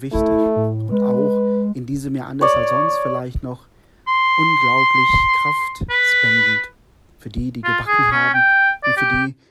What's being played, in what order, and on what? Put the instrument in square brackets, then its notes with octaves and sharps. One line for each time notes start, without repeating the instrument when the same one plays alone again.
[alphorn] A3 [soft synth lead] E4
[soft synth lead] A2
[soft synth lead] G#3 [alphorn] B4
[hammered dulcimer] C#5 D5
[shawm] C6
B4
[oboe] F4
G#4
C#4
G5
D5
G4